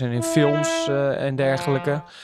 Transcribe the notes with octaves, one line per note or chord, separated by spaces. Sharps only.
E4
F3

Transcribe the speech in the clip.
en in films eh, en dergelijke,